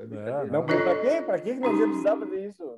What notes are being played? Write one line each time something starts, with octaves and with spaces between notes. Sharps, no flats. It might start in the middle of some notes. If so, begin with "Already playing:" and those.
D4 F4 A4 C#5 D#5
C#4 D#4 G4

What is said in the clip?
É brincadeira. Não, pra, pra quê? Pra quê que nós ia precisar fazer isso?